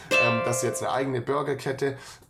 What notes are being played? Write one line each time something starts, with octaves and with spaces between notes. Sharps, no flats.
C5 D5 E5 F5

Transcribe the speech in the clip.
Ähm, das ist jetzt eine eigene Burgerkette.